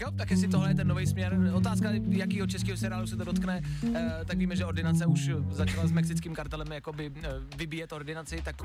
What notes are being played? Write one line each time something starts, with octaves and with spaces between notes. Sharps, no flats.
G2
F#3
D3
G2
G2
F#3
A2
A3
F#3
A2
A2
A3
F#2
F#3
D3
A#3
F#2
F#3
F#2
E3
C#3
F#2
F#2
E3